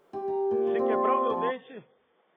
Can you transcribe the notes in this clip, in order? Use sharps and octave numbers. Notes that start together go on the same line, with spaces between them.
G4
A#5
A#2
D5
C4
F4
F3